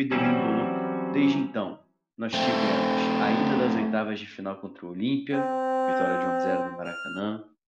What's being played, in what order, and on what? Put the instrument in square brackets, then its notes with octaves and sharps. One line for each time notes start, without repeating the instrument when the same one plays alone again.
[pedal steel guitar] E3 F#3 G3 C4 C#4
[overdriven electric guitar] A3 C4
[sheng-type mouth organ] C4
F6